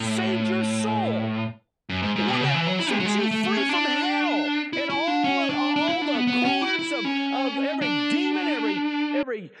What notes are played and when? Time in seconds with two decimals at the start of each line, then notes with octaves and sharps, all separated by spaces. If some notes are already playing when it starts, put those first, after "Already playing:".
Already playing: A2
1.89 F#2
2.02 G#2
2.16 G#2
2.28 B2
2.41 C#3
2.54 E3
2.67 F#3
2.80 E4
2.93 G#3
3.00 F#3
3.06 G#3
3.18 A3
3.31 A3
3.44 A3
3.57 C#4
3.69 D4
4.73 E4
4.90 E4
5.07 D4
5.24 C#4
5.50 D4
5.76 D4
5.89 E4
6.02 D4
6.15 B3
6.27 B3
6.45 C#4
6.62 E4
6.79 E4
7.05 C#4
7.82 D4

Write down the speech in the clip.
saved your soul, the one that sets you free from hell and all all the cohorts of, of every demon, every every